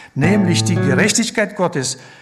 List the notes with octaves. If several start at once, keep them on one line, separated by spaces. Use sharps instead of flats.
A2
F#3